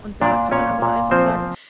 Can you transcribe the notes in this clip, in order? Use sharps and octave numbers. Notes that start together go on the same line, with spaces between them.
A#2 D4 D5
A#2 C#4 C#5
A#2
F3 C4 C5